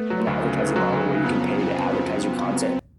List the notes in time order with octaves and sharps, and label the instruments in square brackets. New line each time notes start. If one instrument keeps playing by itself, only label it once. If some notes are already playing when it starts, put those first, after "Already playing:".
Already playing: [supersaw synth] A3 [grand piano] B3
[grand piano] F#3
D2
C#3
B3
F#3
D2
C#3
[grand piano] F2 [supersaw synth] B3
[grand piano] F#3
[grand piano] F2 [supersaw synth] C4
[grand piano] C#3
[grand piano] F2 [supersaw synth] B3
[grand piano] F#3
F2
C#3
F#3